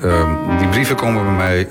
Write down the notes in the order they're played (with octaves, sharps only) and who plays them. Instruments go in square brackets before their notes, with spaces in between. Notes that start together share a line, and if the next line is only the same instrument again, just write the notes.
[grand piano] D#4
[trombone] G3
G3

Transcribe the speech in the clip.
Uh, die brieven komen bij mij.